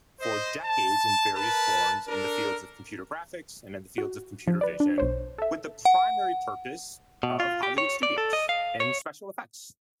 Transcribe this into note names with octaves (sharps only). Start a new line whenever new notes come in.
C5 D#5
A5
A#4 B4 A5
D4 A4 A#4
F#4
F3
B4 D5
D4
B1 C5 C#5
A4 E5
F#5
B2
F4
G4
C#5
D5
A4
D#5
F5
C#5